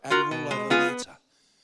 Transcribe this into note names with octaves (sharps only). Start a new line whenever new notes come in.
F4 F#4 A#4
B2
G#3
B3 F4 G#4